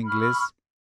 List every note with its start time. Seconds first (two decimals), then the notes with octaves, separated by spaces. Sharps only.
0.04 B5
0.07 F6
0.10 C#6
0.12 E6